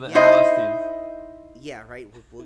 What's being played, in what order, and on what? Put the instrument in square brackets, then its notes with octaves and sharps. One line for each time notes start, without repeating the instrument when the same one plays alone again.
[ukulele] D#4 E4 C5 D#5